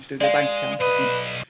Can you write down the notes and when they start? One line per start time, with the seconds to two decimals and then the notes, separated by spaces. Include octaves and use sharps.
0.21 G#3 D5 F5
0.80 B1 B4 D#5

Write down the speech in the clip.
to do with your bank account isn't